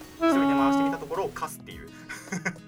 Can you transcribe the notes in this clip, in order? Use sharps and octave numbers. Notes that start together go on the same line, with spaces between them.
E4
C#4